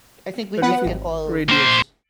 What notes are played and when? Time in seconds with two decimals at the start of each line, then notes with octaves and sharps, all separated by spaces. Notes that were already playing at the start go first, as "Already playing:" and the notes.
0.62 B3 B4 F#5
0.85 G#1
1.49 A#3 C5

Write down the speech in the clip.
I think we 30 it feet can all radius.